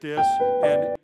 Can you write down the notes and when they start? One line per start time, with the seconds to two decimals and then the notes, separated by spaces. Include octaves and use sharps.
0.17 G5
0.40 B4
0.63 D5